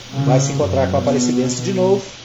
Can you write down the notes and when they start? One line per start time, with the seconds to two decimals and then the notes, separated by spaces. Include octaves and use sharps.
0.13 C#3
0.57 F#2
0.92 B2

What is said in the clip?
vai se encontrar com a Aparecidense de novo,